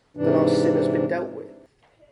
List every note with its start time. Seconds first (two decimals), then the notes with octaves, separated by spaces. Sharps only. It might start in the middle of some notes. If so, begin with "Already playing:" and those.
0.17 G#2 C3 E3 D4